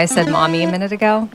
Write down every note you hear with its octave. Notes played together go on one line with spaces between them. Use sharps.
C4
A3
E4
D4
E4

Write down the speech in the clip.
I said mommy a minute ago.